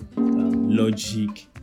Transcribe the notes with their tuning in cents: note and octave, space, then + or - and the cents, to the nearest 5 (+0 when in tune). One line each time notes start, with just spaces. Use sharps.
A#3 +5 C#4 +0 G4 +30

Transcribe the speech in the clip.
um, logic